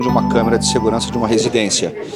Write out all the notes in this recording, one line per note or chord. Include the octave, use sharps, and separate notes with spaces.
B5
D2 D3 G3 B3 A5
G5
A5
B5
A5